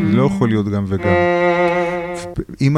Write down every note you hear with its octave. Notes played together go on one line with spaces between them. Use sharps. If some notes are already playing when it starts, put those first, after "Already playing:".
Already playing: G3
F3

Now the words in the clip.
זה לא יכול להיות גם וגם. עם